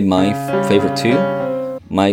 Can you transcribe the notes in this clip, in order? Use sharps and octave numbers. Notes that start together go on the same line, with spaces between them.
C#3
G3 C#4
C#3
G3 C#4
C4